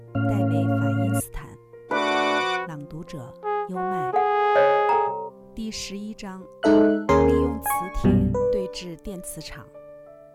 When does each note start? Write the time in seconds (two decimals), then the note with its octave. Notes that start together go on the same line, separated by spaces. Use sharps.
0.15 A2 C#4 F5
1.91 A3 D4 F#4 B4 F#5 D6
3.44 G#4
3.76 F#4
4.13 G#4 A4 F#5
4.55 C5 C#5 D#5
4.89 A4 G5 A#5
6.63 G#3 D#4 A4 E5 F#6
7.09 D#2 C#4 G#4 A#4 G#5 C6
7.66 G#5 C#6
8.04 A#1 F#2 B2 G3
8.34 B4